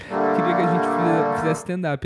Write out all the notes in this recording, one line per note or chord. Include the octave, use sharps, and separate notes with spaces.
A#2 D3 G3 A3 A#3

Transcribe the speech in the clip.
queria que a gente fize- fizesse stand-up.